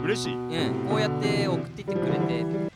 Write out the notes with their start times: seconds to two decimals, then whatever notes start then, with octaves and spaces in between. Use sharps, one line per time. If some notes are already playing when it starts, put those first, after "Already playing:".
Already playing: B2
0.25 B2
0.58 A2 C3
0.90 B2 D3
1.23 C3 E3
1.88 G3
1.95 F3
2.02 E3
2.09 D3 F3
2.20 E3 G3
2.53 G3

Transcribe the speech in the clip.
嬉しい。うんこうやって送っていってくれて。